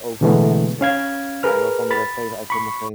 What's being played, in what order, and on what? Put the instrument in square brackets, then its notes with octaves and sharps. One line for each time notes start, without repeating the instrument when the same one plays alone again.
[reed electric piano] B2 D3 E3 G#3 A3 B3
C#4 F5 G#6
G#4 A#4 B4 F6
B5 A6
B5 C#6